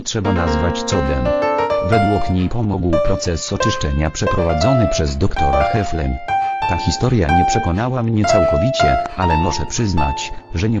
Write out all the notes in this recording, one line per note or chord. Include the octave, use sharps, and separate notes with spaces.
A#3
C4
A#3
C4
D4
A4
A#4
D5
F5
D5
C5
C5
D5
F5
E5
G5
D5
F5
G5
A5
G5
F5
E5
F5
A#5
A5
A5